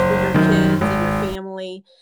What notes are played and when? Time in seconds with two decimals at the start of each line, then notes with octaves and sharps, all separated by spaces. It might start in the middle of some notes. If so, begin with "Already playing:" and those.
Already playing: F#1 C5
0.34 F#2 D#3
0.81 G#1